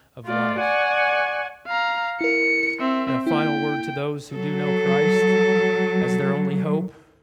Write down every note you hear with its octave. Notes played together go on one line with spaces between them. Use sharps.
A3 F4 D5
D5 F#5 G#5 C#6
F5 A#5
E4 A#4 C#7
C4 E5
A#3 E4 G5
F#3 A4